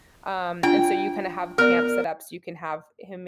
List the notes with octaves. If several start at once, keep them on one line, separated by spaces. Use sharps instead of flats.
D4 F4 G5
B3 A#4 D5